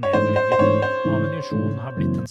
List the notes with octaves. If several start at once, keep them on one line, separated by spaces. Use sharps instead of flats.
C#5
G#2 E3 A3 D4 C5
C5
C5
G#2 E3 A3 D4 C#5
C5
G#2 E3 A3 D4
G#2 E3 A3 D4
F#2 C#3 E3 G#3 B3